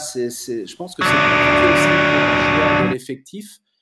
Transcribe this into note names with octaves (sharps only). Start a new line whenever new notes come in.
F#3 D4